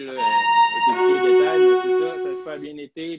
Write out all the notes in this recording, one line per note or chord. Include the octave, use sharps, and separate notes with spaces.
A#5
F#4